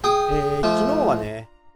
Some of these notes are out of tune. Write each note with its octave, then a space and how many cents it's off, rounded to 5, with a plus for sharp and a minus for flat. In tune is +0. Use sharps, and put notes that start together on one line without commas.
G#4 +0 G5 +0 D#6 -25
F3 -20 A3 -40